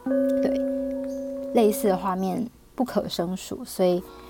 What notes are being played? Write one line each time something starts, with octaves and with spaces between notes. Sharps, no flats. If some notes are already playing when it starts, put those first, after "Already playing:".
C4 C#5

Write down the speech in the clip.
对，类似的画面不可胜数，所以。